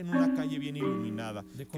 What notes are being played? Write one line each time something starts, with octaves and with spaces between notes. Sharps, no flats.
C4 C#4 D#4 C#5 D5 C#6
F#3 D#4 G4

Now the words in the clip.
en una calle bien iluminada. De que-